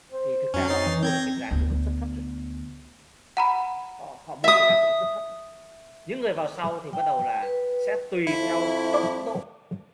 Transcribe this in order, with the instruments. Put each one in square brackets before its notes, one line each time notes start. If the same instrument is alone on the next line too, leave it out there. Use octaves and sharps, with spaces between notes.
[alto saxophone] C5
[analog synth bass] F2 [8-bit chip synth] F#3 C#4
[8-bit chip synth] D#4 A6 C7 [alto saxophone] C#5
[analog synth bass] E3
[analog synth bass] C4 [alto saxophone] G5 [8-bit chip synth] G6 G#6 A#6
[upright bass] D2 B3
[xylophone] F#5 A#5 B5
[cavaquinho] E5 D#6
[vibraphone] G5
B4
[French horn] F2 [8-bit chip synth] E4